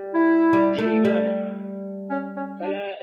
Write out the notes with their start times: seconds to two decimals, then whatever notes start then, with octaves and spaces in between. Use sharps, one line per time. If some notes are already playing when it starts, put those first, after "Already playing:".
Already playing: G3
0.14 E4
0.53 G3
0.78 A3
1.05 G3
2.10 C#4
2.36 C#4
2.62 D4